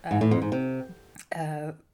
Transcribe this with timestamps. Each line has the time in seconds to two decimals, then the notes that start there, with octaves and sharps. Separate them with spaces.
0.11 G#2
0.21 A2
0.31 F2
0.42 G#2
0.52 C3